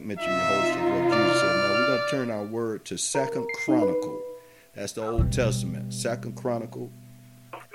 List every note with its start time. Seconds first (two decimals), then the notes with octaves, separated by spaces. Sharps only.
0.19 C3 D#4 F4 E5
1.12 D5 F6
3.15 A#4
3.49 C7
3.68 D#4
3.82 B4
5.18 B2 G3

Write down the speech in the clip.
Mitchum, your host of What Jesus Said. Now, we're going to turn our word to Second Chronicle. That's the Old Testament. Second Chronicle,